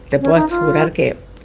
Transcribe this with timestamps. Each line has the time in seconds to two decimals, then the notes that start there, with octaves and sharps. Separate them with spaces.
0.21 C#4
0.36 D#4
0.50 F4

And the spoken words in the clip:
Te puedo asegurar que